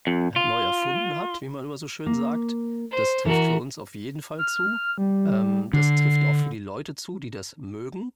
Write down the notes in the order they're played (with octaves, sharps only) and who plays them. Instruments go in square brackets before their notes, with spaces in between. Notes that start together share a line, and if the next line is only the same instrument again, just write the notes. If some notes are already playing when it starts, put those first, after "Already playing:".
[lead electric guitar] F2
F4
[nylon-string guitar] A#3
[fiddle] C5
[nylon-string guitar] E3 [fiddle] F#4 A#4
[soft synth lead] F6
G3
[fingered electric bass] D3 [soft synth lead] C7